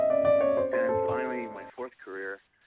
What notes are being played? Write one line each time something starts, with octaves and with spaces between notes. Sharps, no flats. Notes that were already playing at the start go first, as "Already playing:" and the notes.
Already playing: D#5 E5
D5
D5
C#5
C5
C5
A4
A4